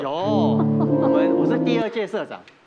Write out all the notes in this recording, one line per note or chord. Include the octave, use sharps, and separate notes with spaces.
A2 D3 A3
C#4 D4 E4 F4 A#4 C5
E3 C4 D4 D#4 F4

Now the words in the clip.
有，我们我是第二届社长。